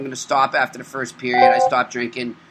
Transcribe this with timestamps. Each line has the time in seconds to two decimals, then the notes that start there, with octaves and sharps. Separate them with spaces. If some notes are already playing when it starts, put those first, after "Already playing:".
1.34 F#5
1.38 G5
1.42 C5